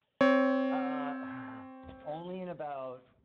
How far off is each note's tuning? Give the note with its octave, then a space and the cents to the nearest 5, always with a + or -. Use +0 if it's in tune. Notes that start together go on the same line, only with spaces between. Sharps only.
C4 +0 C#5 +15